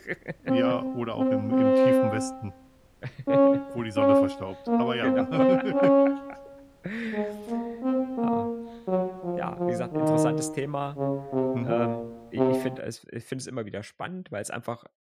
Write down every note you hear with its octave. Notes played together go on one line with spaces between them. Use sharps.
C4
C4
C4
C#4
C#4
A#3
C4
C4
C#4
G#3
A#3
C4
A#3
F#3
F3
F3
D#3
C#3
C3
A#2
C3